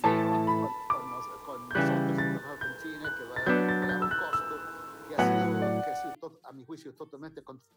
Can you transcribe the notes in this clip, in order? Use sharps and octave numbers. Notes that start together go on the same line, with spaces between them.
A2 E3 A3 A5
B5
D6
G6
C#3 E3 G3 F#6
A6
G6
F#6
A6
F#3 B3 D4 G6
A6
A6
G6
E6
F#6
E6
A2 F#3 B3 F#5
D5